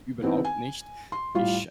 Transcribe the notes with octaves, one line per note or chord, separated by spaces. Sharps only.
E3 B3 C4 D#4
G#5
C6
A2 G3 F4